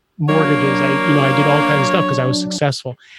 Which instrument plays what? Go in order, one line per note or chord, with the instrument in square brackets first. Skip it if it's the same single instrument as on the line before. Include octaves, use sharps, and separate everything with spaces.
[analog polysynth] F#3 D4 [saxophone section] A#3 [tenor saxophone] C#5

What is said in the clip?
mortgages. I, you know, I did all kinds of stuff because I was successful,